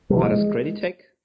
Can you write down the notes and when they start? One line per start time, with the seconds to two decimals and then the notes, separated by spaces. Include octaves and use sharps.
0.10 G3
0.16 E3
0.23 G#3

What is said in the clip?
Und, war das Creditech?